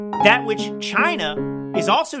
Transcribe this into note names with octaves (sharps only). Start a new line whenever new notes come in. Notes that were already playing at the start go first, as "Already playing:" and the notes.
Already playing: G#3
A#5
C#3 G#5
G#3
G#3
C#3
G#3 E5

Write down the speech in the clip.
That which China is also